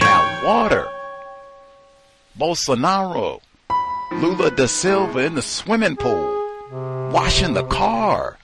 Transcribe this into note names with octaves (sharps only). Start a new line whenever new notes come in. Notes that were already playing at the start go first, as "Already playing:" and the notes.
C#5 G5
B5
D#3 F3
B4
A2 G#3
G#4
C3